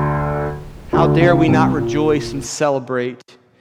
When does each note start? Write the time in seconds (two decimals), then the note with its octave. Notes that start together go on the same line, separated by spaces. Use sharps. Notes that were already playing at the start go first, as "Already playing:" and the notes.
Already playing: D2 D3
0.93 D2 D3
1.20 C#2 C#3
1.48 C2 C3
1.77 A#2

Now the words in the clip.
How dare we not rejoice and celebrate